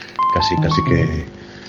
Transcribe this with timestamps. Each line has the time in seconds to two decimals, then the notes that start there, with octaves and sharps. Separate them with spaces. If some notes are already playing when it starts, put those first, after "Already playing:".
0.19 C6
0.40 A5
0.58 D#3
0.71 C#6
0.87 C3
1.02 E2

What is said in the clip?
casi casi que